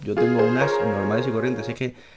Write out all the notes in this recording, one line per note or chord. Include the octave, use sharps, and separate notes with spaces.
F4 G#4
G#4 C5
A#4 C#5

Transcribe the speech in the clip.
Yo tengo unas normales y corrientes, es que